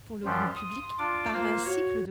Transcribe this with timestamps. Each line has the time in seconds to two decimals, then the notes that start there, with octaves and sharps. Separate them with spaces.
0.24 F#2 F3 G3 C6
0.56 D#6
0.98 D4 F4 D6
1.33 A#3 F4 C5 F5
1.65 F#4 C#5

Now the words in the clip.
pour le grand public, par un cycle de